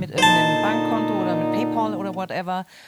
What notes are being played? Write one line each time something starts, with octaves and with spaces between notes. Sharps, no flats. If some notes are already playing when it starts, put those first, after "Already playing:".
A#2 D3 D#4 C5 A5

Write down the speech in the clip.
mit irgendeinem Bankkonto oder mit PayPal oder whatever.